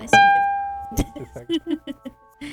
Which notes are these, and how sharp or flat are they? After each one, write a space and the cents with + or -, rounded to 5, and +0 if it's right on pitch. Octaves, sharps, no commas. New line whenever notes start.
G5 +35